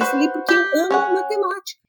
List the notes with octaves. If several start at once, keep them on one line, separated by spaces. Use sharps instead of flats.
F#4 B4 C5
G4
C#4 C#5 F#5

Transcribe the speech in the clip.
Eu falei: Porque eu amo matemática.